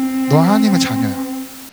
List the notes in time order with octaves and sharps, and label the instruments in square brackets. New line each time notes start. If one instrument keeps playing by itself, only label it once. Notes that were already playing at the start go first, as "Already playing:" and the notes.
Already playing: [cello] C4